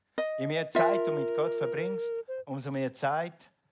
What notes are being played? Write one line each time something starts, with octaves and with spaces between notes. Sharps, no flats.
D#5
F4 A#4 E5
C5